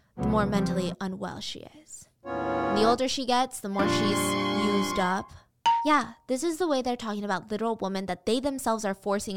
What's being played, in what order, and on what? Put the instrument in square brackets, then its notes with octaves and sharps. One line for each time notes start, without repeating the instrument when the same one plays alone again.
[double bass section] C#2 B2 F#3 B3
F3 G3 C4
[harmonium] D#2 A2 B3 C#4 F4 C#5
[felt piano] F2 A#2 [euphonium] G3 [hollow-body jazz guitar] D4 [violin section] G#5 C6 C#6
[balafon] A#5